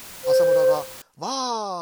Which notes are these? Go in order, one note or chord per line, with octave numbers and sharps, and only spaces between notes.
C5